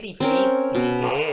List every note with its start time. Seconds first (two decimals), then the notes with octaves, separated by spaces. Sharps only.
0.20 C4 C#4 A#4
0.75 B2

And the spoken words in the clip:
difícil que